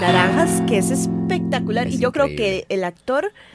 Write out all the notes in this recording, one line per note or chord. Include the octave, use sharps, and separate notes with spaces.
F2 A2 F#4 F5